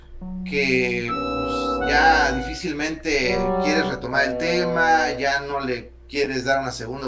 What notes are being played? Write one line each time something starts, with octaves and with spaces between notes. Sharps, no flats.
F#3
A#1 D#2 B3 C#4 E6
A1 F#5
F#3 G3
B2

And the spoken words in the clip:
que pues ya difícilmente quieres retomar el tema, ya no le quieres dar una segunda